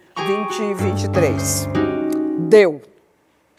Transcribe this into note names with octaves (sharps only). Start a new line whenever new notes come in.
G4 G#4 G5 G#5 A#5 C#6
F#4
G2 A4
D2 C#4 D#6
C5
G#3 C#4 D#4 F#4 G4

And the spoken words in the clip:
2023. Deu.